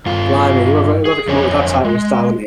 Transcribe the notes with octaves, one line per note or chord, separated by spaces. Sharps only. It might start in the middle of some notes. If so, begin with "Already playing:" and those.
G2 F4
G#4
F2 C#5 G#5
G#3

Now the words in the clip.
blimey whoever, whoever came up with that title was dialing it